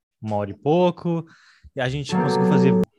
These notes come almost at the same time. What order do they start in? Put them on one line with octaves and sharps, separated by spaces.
A4 F#3 A#3 B3 G4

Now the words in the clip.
uma hora e pouco. E a gente conseguiu fazer